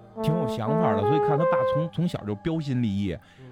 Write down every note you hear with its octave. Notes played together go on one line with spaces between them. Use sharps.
A3
A3
G#4
C5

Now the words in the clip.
挺有想法的，所以看他爸从从小就标新立异。